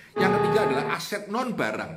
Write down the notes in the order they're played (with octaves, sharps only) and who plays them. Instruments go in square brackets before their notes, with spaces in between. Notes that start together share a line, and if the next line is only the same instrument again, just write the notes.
[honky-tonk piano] D#2 B2 A3 [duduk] G#4